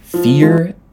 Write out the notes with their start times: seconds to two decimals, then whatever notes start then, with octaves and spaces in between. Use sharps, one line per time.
0.14 F3
0.42 G#3 F4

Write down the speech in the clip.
fear